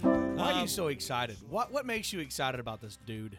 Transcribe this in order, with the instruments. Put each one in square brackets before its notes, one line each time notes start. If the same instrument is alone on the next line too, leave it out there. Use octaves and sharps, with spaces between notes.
[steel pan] G3 C4 E4 D5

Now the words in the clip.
Why are Um, you so excited? What What makes you excited about this dude?